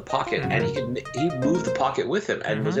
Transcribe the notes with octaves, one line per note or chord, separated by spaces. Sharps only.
D#5
F4
F2 C#3 F#3 F#4
A#4
C5
D#5
F5
D#5
F2 C#3 A3 C5
A#4
C5